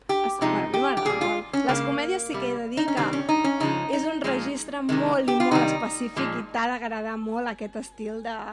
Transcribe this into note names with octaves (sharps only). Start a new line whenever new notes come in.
G4
C3 F3 G#3 D#4
G4
G4
A#2 G3 G#4
F4
C#4
C#3 G#3 A#3
C3 G3
D#4
C#4
C3 D#3 G3 C4
C#4
D#4
C#4
C#3 F3 G#3 D#4
D#4
A#2 F3 G#3
C3 D#3 G#3
G4
F4
C3 D#3 G3 D#4
A#2 F3 G#3